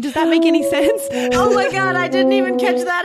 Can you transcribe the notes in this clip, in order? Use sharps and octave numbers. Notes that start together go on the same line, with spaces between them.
E4
C#5
B3
C3
C4
B3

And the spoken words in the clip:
does that make any sense? oh my god, I didn't even catch that